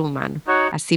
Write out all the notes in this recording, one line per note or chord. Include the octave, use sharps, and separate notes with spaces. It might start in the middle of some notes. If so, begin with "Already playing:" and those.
D#4 F#4 C#5 F#5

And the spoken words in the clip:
humano. Así